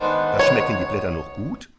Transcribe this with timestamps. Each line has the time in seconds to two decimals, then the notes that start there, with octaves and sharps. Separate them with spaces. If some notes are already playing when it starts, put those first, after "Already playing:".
Already playing: D#3 G#3 B3 D4 C5
0.39 C#5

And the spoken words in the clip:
da schmecken die Blätter noch gut,